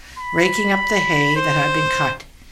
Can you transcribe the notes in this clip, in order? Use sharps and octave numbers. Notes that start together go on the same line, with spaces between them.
B5
C5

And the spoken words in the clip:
raking up the hay that had been cut